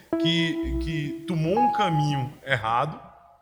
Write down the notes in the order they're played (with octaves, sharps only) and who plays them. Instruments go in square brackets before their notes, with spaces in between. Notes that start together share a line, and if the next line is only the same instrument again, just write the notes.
[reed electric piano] E4
G#5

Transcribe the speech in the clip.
que, que tomou um caminho errado,